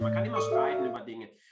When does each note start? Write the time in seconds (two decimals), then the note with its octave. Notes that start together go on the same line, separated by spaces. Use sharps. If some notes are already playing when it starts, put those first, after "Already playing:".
0.01 A2 D5
0.36 A4 C#6 D#6
0.52 F#4 E5 F5